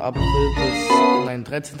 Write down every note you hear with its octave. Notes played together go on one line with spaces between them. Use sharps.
A#1 F#2 C#3 A#5 B5
D2 A#3 D4 D#6 A#6 C7
B3 C#4 F#4 E5 A5 B5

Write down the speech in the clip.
April bis, nein, 13.